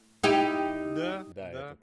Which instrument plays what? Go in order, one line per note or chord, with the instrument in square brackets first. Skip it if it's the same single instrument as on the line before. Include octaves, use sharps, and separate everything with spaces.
[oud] D#4 E4 G4